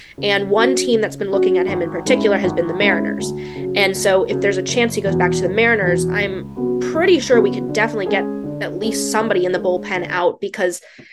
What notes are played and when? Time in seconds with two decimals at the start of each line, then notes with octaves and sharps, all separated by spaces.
0.18 C#3
0.55 F#3 C#4 F#4
0.92 C#3
1.30 F#3 C#4 F#4
1.68 G#1
2.05 G#2 G#3 C#4 E4
2.43 G#1
2.81 G#2 G#3 C#4 E4
3.18 D2
3.56 C#3 F#3
3.93 D2
4.30 C#3 F#3
4.68 F#1
5.06 E2 B2
5.44 F#1
5.81 E2 B2
6.19 C#2
6.56 C#3 F#3 B3 F#4
6.94 C#2
7.31 C#3 F#3 B3 F#4
7.68 D3
8.06 G#3 C#4 G#4
8.44 D3
8.81 G#3 C#4 G#4
9.19 D3
9.57 G#3 D4
9.94 D3